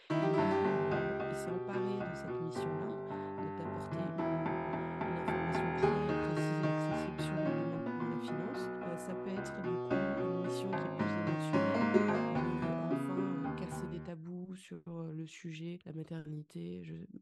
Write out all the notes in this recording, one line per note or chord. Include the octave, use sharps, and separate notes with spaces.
D#3 E4
G4
G2 E4
G4
G1
C#2
C#2
B2
B2
C#2
B2
G1 G4
G1
G2
G2
G1
E3
E1 E4
E1
E1
E1
E1
E1
D#2 G#4
D#3
D#3
D#3
D#2
D#3
D#4
A#2 C#4
A#2
B3
A#2
B1
B1
B1
B2
C#2
B2
C#2 C#4
B2
B2
G#1
G#2
D#3
G#2 C#4
A#3
G#2
G#3
G#1
A#3
D#2 B3
E3
C#3
C#3
D#2
D#2